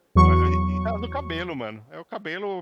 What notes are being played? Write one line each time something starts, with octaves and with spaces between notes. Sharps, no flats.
E2 F#3 C#6